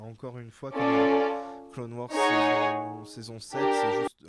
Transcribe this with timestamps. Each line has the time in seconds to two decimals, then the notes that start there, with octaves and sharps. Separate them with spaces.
0.74 C#4 F4 A4 D5
2.14 D#4 G#4 C#5 F#5
3.54 D4 G4 A#4